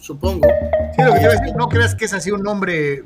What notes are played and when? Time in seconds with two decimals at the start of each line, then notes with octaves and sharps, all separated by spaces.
0.24 D#2
0.43 D#2 D5
0.49 D#5
0.62 D#2
0.73 D#5
0.80 D#2
0.98 D#3 G5
1.11 F5
1.17 G2
1.24 D#5
1.36 A1 F5
1.55 D#3
1.73 G2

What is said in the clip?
Supongo. Sí, lo que te iba a decir, este no creas que es así un nombre